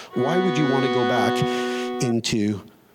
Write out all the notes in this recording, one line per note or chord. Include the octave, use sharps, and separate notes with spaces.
B3 F#4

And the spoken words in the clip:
Why would you want to go back into